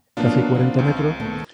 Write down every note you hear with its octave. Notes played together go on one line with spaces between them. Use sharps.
F3 F#3 A#3 B3 D4 F4
C4
C#2
D#3 A3 B3